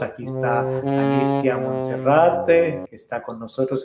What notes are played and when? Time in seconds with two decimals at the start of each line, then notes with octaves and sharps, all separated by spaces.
0.22 C3
0.82 C#3
1.42 C3
2.31 F#2